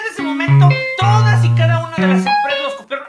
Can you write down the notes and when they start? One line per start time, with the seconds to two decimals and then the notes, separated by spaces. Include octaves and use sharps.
0.19 C#4
0.48 C#3
0.70 C5
1.01 A#2
1.98 F#3
2.27 G#5
2.50 C#5